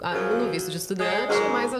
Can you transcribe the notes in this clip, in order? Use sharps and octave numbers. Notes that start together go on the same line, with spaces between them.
F#2 C#3 F3 F#3
G#3
G#2 D#3 F#3 G#3